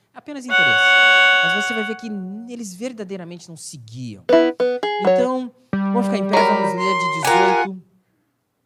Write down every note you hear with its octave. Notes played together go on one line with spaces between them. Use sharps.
C#5 F#5
B3 E4
B3
G#4
F#3 C#5
G3
F#3 A#4 B5
C6
F4 G4 A#4 F#5 G#5